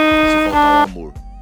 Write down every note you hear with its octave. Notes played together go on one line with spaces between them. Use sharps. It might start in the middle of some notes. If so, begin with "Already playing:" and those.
Already playing: D#4
D4